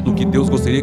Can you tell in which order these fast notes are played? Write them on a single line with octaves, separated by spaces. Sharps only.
G#3 G3 F3